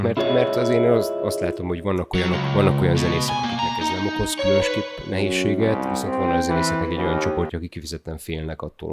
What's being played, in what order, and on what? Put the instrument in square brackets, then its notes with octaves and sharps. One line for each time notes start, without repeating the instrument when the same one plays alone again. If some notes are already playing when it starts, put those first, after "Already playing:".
[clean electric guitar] E4 F4 G#4 B4 C#5 D#5
[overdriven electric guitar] F#3
C#2
B2
G#5
A#3
A#5
D#4
C#5
B4
[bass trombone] F#2
C2
C4
E3
D#2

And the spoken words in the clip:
mert, mert az én azt, azt látom, hogy vannak olyanok, vannak olyan zenészek, akiknek ez nem okoz különösképp nehézséget, viszont van a zenészeknek egy olyan csoportja, akik kifejezetten félnek attól,